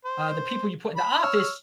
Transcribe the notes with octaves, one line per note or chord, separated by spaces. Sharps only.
C5
B5
C#5 E6 F6